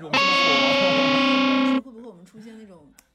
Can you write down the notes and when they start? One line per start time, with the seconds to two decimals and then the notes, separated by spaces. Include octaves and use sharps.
0.14 C4 C#5